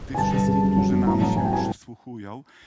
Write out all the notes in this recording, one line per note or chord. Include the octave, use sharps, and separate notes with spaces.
G#5
G1 A5
G1
C#3
F#2
F#3
F#3
A2 A#5
F#3 A5
F#3 G#5
G5
G#5